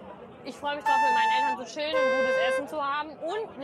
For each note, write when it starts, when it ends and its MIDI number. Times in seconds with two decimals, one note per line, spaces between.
0.86 1.52 81
1.93 2.58 72